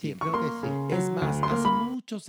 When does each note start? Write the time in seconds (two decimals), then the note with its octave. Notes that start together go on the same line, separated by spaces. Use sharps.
0.21 C#6
0.33 A#3 C6
0.63 C#3
0.92 F#3
1.22 D2
1.43 C6
1.51 A#3
1.65 B5